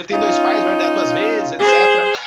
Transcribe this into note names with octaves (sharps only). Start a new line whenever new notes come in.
C#4 D#4 F4
G#4 C5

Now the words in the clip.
ele tem dois pais, vai herdar duas vezes, etc.